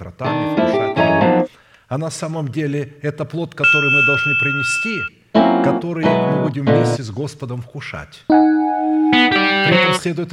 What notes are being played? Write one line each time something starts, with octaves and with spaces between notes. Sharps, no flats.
D#3 D4
F3 A#3 E4
G4
F#2 E3 C#4 C#5 D#5 A#5
F3 F#3 A#3 B3 D4 D#4
F6 E7
F#3 A#3 C4 C#4 E4 F4
B2 F#3 G#3 B3 E4 B4
A#2 D3 B3 D4 D#4
D#4 F#5 G#5
B3
G4 D5
F#3 C5